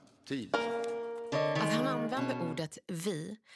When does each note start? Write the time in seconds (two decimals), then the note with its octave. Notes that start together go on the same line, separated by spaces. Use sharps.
0.54 A#3 A#4
1.32 D3 C#5 D#5
1.55 D#3 G#3
2.17 B2 C#4